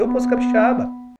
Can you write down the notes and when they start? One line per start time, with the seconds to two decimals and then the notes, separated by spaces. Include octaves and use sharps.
0.07 B3